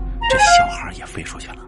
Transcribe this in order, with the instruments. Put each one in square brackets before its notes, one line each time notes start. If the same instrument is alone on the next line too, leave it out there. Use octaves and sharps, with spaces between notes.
[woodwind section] A#5
C5
G#5
F5